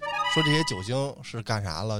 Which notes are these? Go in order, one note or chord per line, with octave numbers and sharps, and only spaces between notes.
D5
A#5
G#5
D#6
B5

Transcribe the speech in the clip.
说这些酒精是干啥了？